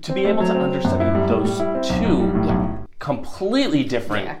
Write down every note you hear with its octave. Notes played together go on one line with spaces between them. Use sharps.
C4
A3
F#3
C4
C4
F#2
E4
G3
A2
G3
E4
C4
B1
B1
G3
A2
B1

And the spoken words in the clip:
to be able to understudy those two Yeah. completely different Yeah.